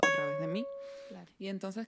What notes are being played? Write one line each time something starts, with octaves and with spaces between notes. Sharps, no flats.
C#5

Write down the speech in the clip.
a través de mí. Y entonces